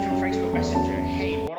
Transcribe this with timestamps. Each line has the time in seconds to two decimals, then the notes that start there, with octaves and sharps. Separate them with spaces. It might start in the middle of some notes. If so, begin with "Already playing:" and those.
Already playing: F#2 G3 G5
0.10 F#2
0.31 A3
0.53 E2
0.75 F#2 A5
0.96 F#2
1.19 A3